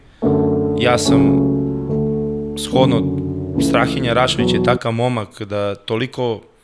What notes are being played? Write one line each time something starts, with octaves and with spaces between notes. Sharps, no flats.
F#2 D3 A3
C#2 C#3 F#3 A3 C#4
D2 D3 A3
F#1 F#2 D3 F#3 C#4
C#2 C#3 E3 A3
E2 B2 F#3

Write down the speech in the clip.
ja sam shodno Strahinja Rašović je takav momak da toliko,